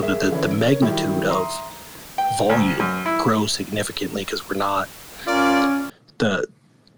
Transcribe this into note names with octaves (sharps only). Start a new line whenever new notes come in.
D#2 A#3 G#4 E5
D3 E3 C#4 E4
A#4 C#5
D#3 F#3 G3 E4 G4
E5 A#5 C6 D#6
G5
D2
F#2
E4
C#4 F4 A#4 D5